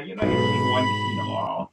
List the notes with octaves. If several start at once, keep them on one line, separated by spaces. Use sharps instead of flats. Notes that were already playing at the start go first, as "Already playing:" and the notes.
B1 G#2 B2 B5